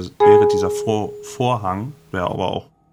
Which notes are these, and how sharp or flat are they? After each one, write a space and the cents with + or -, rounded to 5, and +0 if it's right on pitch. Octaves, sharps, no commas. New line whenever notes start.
G#4 +0 G#5 +0 B5 +0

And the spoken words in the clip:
wäre dieser Vor Vorhang, der aber auch